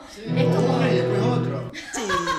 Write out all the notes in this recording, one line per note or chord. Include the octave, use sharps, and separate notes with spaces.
B2 D#3 E3 B3 E4